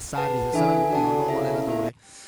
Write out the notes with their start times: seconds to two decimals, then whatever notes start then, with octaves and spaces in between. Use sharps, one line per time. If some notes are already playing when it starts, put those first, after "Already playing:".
0.16 G#4 B4 F#5 A5
0.53 E3 D4 A4 E5 G#5
0.90 D3 F#4 A4 D5 F#5 A5
1.28 C#3 E4 A4 E5
1.67 B3 E4 A4 E5